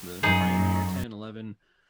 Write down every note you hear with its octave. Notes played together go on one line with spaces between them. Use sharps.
F#2 D#4 G#4